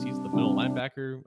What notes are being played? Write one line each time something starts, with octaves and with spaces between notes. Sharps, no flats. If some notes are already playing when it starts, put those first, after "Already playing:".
Already playing: C3 G3 D4
C3 G3 D4